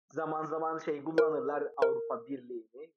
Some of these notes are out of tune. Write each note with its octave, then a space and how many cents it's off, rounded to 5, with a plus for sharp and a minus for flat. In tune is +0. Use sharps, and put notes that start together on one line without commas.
A#4 +0
A#4 -15